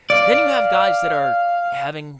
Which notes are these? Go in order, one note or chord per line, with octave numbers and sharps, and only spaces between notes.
D5 F5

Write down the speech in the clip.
Then you have guys that are having